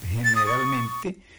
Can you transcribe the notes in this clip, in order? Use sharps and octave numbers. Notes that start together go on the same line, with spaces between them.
A6
D#6
C#6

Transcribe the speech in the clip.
generalmente